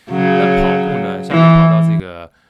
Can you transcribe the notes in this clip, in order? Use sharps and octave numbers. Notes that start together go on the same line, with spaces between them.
C#3 F#3
E3